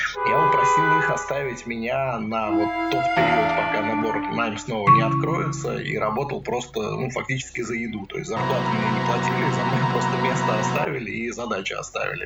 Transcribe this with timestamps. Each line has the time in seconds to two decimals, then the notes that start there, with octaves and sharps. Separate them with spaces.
0.15 G4 G#4 B4
2.48 E4 F5
3.17 E2 D4
4.87 C#3 E3 C#6
8.36 C3 E3 F#3 A#3 B3 A#4